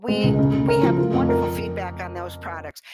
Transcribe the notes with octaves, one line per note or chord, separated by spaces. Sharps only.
G#3
C#2
C#3
C#3
A#4
F3
F4
F2
A#4